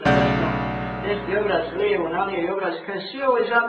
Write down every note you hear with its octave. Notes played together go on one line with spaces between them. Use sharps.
B1 C#3 A3 D5 F#5 G6